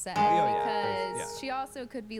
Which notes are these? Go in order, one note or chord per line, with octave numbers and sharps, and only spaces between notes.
G#3 A#4